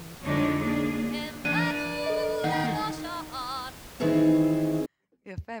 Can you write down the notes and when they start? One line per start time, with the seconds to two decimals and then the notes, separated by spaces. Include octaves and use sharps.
0.23 F2 D3 G#3 D4 D#4 C#5
0.61 A#3 D4 G#4
1.45 E3 D4 D#7
1.64 D5
2.06 A4 D#5
2.44 D#3 D#4 F#5
4.00 D#3 E3 C4 G#4 E5